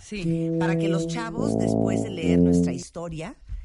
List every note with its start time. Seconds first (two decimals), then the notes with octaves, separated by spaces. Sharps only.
0.25 E3
1.37 A1
2.22 F2